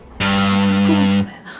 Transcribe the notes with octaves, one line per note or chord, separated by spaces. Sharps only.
G2